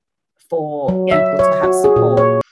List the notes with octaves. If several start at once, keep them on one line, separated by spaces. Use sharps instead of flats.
F#3
E5
C#5
F#4
G#4
A#2
C#5